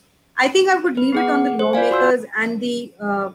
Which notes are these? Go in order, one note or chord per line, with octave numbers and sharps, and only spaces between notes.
B4
B3 G#4 F#5
C5
F4 D5 F5 G#5
F#4 C6 E6 G6